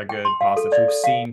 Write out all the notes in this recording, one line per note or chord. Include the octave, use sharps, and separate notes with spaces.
G5
C6
F5
A4
D5
A4
F5